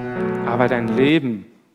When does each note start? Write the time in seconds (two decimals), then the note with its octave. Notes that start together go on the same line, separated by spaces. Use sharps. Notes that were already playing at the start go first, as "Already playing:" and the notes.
Already playing: B2 F#5
0.16 F#3 A3
0.52 B2
0.89 F#3 A3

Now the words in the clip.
Aber dein Leben